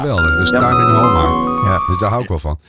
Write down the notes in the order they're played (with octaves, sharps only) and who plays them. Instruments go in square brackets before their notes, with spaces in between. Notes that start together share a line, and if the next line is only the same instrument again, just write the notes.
[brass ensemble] E2 C#3 F#3 B3 [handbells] F6
[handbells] E6
D#6
E6
C6
C#6
D#6
C#6
D6
C#6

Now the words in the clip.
geweldig. Dus Ja, maar- timing home maar. Ja. Dus daar hou ik wel van.